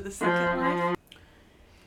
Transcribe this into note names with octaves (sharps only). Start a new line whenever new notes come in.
F3
F3